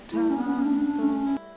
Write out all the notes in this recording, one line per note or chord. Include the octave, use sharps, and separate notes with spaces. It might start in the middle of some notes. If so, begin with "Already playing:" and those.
E4
C#4
B3
C#4
D4
C#4